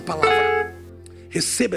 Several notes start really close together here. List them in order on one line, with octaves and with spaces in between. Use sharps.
A4 F#5 G#4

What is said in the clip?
palavra. Receba